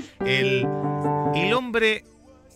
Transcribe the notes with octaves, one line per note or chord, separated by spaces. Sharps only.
G3 G4
G3
D3
D3
D3 A4
D3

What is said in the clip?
El, el hombre,